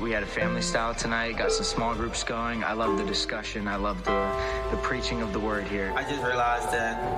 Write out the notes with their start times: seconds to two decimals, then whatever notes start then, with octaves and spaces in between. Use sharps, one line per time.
0.41 F3 C5
1.44 A4 B4
2.85 D#4 G4
4.07 G4 E5 C6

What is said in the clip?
We had a family style tonight, got some small groups going. I love the discussion. I love the, the preaching of the word here. I just realized that